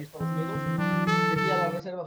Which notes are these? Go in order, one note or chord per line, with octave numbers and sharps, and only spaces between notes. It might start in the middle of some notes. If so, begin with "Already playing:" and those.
E3 C4
D3
E3
F#3 D4
E3
E3 A4
D3 A4